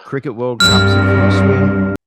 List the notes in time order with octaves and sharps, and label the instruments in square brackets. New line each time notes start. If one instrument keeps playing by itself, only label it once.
[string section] C2 G2 [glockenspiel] F6